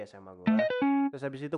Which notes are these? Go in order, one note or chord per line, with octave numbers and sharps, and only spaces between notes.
A3
D#5
B4
C#4